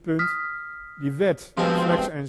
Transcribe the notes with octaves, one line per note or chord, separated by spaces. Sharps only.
D#6 F6 B6
G2 B2 F3 G#3 C4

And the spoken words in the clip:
punt. Die wet Flex en